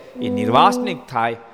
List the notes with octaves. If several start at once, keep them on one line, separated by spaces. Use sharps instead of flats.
B3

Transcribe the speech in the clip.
એ નિર્વાસનિક થાય